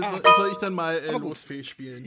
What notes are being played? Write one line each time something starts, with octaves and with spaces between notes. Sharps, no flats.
A#4 D#5 B5 D#6 D#7 G7